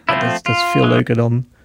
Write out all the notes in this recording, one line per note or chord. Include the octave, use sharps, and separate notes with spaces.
F3 A3 C4 E4
F4
E3 G#3